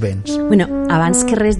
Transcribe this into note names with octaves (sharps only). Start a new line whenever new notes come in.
D4
C#4
B3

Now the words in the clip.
vents. Bueno, abans que res